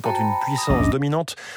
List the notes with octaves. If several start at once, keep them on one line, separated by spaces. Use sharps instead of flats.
F#4 C5 G5 A5 A#5
B5
D#6 A#6
A#1 E2 G#2 C#4 D4 D#5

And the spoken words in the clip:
quand une puissance dominante